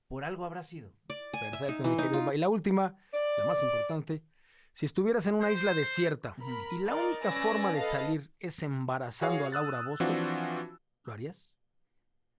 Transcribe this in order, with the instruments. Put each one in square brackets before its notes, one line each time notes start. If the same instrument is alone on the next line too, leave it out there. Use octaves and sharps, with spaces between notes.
[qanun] D5
G#5
E5
D#4
E3
D#4
F4
[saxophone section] D5
[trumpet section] C5
[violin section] A#4 B5
D#4 A#4 D5 D#5
C#4 B4 D5 G#5 E6 A#6
A4 B4 D#5 F5 A5
[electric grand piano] F#4 G#4 C#5 F5
D#6 E6 F#6 A6
E3 F3 C4 D4 F4 F#4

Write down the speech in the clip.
Por algo habrá sido. Perfecto, mi querido. Y la última, la más importante. Si estuvieras en una isla desierta y la única forma de salir es embarazando a Laura Bozo, ¿lo harías?